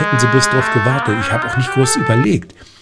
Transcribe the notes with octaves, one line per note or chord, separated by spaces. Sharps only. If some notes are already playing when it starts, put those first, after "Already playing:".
Already playing: G#3
A3
A#3
B3
C4
C#4
D#4
F4
F#4
G4
A4
A4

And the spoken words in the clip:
hätten sie bloß drauf gewartet. Ich habe auch nicht groß überlegt.